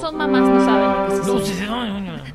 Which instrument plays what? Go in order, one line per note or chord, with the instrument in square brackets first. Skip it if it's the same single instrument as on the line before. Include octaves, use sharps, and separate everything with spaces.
[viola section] G3 C4 D5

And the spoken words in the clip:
son mamás, no saben lo que se No, siente. sí, sí, no, no, no.